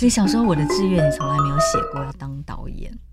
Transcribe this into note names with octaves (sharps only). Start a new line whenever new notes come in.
D4
A5
D4
F#4
D#5
C#6
D#6
E5
A#4
A#5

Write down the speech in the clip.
所以小时候我的志愿，你从来没有写过要当导演？